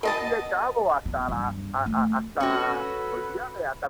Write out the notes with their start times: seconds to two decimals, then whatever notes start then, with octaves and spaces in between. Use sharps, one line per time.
0.03 B2 D#5 A5
1.06 B3
1.29 G2
1.86 A3
2.40 C#4 F#4 A4 B4